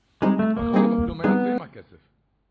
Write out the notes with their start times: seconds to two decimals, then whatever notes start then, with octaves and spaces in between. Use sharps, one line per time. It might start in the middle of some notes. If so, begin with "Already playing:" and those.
0.22 G3 G#3 C4 D#4 G#4
0.39 A3
0.57 A#3
0.73 G3 C4 D#4 G#4
1.24 G3 B3 C4 D#4 G#4